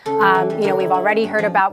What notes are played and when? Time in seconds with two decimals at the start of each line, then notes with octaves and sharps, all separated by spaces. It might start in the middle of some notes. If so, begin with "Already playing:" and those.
0.06 C#3 A4
0.21 E3
0.35 E3
0.50 G3
0.64 D3 A#4
0.80 E4
0.94 E4
1.09 C#4
1.24 G2
1.39 F3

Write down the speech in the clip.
um, you know we've already heard about.